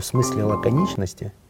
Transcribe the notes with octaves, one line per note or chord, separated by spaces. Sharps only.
C6
C3 D6
F2
C6
F1
C6